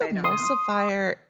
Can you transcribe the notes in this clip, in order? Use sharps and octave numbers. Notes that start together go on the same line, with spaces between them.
C6 D#6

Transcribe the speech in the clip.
I emulsifier